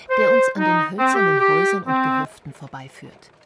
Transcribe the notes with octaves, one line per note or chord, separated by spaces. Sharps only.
C5
D#4
C4
G4
G4
C4